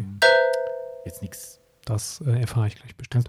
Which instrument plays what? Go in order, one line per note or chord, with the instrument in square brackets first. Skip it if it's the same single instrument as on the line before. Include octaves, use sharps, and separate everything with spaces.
[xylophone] B4 C5 E5 A#5 G6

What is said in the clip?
ähm, jetzt nichts Das äh, erfahre ich gleich bestimmt.